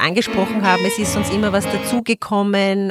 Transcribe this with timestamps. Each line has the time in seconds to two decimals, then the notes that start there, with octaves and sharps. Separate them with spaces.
0.24 A3 A#3 C#4 F4 A4
0.64 A#4 B4
1.00 E2 G#2 C#3 C#4 D4
1.60 D#3 G#3 C4 C#4 G#4 C5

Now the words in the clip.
angesprochen haben, es ist sonst immer was dazugekommen,